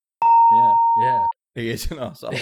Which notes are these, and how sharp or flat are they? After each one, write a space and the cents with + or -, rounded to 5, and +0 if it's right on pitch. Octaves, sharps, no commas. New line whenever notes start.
A#5 -15